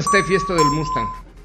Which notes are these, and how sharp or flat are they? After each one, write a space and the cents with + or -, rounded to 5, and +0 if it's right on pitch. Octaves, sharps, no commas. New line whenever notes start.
C#6 +40
C6 -40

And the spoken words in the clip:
Steffi esto del Mustang.